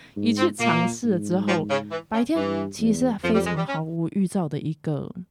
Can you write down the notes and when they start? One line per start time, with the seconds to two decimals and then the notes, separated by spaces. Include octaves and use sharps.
0.16 G#2
0.37 C4
0.59 A#2 A#3
1.04 G#2
1.48 F3
1.70 C#3
1.91 E3
2.13 C#3
2.35 G2 E3
2.79 E2
3.23 F2 F3
3.34 G3
3.45 G#3
3.57 G3
3.68 C#4